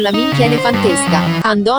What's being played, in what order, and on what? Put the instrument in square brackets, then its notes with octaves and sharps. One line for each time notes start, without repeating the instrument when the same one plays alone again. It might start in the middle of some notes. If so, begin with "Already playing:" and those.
[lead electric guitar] D#4
C#3
D3
C5
G2
C#4
F2
E3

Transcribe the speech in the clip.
la minchia elefantesca, andò